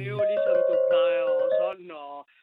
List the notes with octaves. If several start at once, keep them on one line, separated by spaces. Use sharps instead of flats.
D#5
C#5
C5
C#5
C5
C5
C5
C5
C#5
D#5